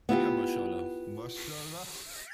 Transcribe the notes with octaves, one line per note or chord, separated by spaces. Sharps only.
B3 E4 F4 G4